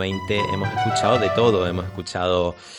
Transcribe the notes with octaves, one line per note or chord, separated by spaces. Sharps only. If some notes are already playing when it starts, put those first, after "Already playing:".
F#2 B5
D3 F#3 B5
A2 G5
F#5
G3 E5
D5
G2 E5
D5
F#3
G2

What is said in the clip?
XX, hemos escuchado de todo. Hemos escuchado